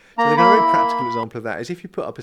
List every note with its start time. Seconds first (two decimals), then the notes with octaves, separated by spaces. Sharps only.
0.18 A#3 A#5
0.37 A#3 B5
0.57 E4
0.75 A#3